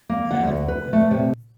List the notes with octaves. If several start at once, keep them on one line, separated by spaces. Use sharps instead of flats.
A#3
F#5
D2
B4
A3
C3